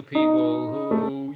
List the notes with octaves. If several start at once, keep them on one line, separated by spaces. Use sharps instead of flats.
D#4
A3